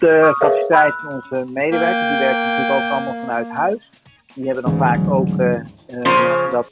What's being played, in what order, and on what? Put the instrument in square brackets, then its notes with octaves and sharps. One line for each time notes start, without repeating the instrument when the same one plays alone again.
[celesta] C#6 D#6 F6
G#4 A#4 B4 C#5 E5 F5
B5 E6 F#6
[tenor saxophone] A#3 [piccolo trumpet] G5
[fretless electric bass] D2 G#2 C#3 [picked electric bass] E3
[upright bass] F#3
[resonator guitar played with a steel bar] C#3 F3 C#4 C5